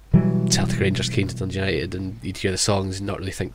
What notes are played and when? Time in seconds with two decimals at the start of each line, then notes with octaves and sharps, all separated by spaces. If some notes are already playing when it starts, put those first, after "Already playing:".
0.13 B2 E3 F#3 G3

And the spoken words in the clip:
Celtic Rangers came to Dundee United, and you'd hear the songs and not really think